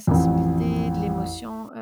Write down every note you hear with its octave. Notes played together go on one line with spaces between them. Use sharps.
A1 F2